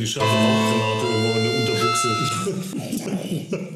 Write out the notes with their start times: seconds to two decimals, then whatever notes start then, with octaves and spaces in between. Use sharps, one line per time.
0.20 A2 A3 C5 A5 B5
1.02 F5
1.80 E6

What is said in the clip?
die scharfe Rauchgranate irgendwo in der Unterbuchse.